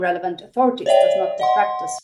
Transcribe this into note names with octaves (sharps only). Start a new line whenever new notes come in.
C#5 D5 E5 G5
D#5 F#5 C6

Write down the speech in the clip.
relevant authorities does not distract us